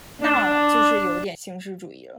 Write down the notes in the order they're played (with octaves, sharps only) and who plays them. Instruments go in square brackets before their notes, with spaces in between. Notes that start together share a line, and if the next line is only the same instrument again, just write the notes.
[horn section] D4